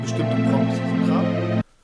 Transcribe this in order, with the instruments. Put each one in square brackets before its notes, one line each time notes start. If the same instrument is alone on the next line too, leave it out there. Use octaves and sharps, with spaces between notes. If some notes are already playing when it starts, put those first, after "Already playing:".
Already playing: [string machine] A#2 F3 A3 C4 E5
A2 F3 A3 C4 D#5